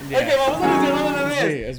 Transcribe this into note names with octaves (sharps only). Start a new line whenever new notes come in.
E3
D#3 F#3 C#4 G#4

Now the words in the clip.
Ok, vamos a anunciarlo de una vez.